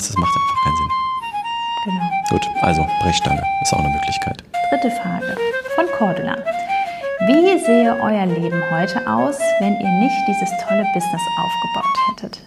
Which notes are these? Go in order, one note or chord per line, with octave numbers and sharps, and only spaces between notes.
C6
C#6
C6
C6
A#5
G#5
A#5
A#5
G#5
G5
G#5
G5
G#5
G#5
G5
F5
G5
F5
C5
A#4
C5
C5
C#5
C#5
E5
F5
G5
F5
C#5
E5
F5
E5
C#5
A#4
A#4
C5
C#5
E5
F5
G5
F5
E5
G5
G#5
A#5
C#6
C6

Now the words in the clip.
das macht einfach keinen Sinn. Genau. Gut, also Brechstange ist auch eine Möglichkeit. Dritte Frage von Cordula. Wie sehe euer Leben heute aus, wenn ihr nicht dieses tolle Business aufgebaut hättet?